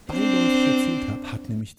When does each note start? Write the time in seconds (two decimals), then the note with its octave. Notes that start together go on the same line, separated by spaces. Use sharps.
0.12 C4 D4 C5